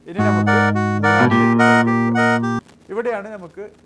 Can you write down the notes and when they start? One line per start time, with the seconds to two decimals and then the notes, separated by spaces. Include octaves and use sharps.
0.19 G#2 F#4
0.47 A#4 D5 F#5
0.75 F#4
1.03 A#4 D5 F#5
1.20 B2
1.30 A#2 G4
1.59 A#4 D#5 F#5
1.86 G4
2.15 A#4 D#5 F#5
2.43 G4